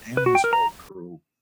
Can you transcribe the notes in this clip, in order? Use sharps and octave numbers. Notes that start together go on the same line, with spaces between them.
B4
F#4
G5
A#4
A#5